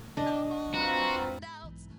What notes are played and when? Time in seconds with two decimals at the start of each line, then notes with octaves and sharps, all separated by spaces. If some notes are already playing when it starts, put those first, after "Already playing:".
0.17 D4 D#5
0.74 C4 F4 F#4 B4 A#5